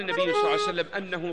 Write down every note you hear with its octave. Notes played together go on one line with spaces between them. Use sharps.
A#4
C#5
B4
G#4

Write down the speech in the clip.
النبي صلى الله عليه وسلم أنه